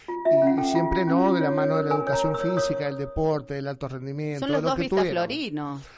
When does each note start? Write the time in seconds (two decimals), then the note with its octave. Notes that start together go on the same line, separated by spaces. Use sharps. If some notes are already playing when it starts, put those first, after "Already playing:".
0.08 F4
0.25 F4 E5
0.42 C#4
0.47 F#5
0.58 A4 G5
0.75 F4
0.91 F4
1.08 C#4
1.24 F4
1.41 C#5
1.57 C#5
1.74 A#4
1.90 A#4 G#5
2.07 C#5
2.13 A#5
2.24 A#4
2.34 E6
2.40 C#5
2.57 C#5 D#6